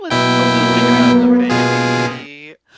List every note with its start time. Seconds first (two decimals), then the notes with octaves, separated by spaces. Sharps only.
0.10 B2 F#3 A#3 B3 E4 G5
1.50 B2 F4 G#4